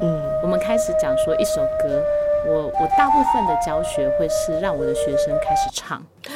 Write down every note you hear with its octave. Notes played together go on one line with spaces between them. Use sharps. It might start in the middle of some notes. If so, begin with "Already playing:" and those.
Already playing: D#5
D5
G5
G5
A5
A#5
F5
D#5
D5
D#5
D5
A#4
D5
D5
D#5
G5